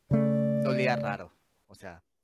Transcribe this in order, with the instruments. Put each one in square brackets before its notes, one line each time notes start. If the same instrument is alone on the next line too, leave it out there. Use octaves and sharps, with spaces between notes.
[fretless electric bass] C#3 A3 [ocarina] D5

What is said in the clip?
no olía raro. O sea,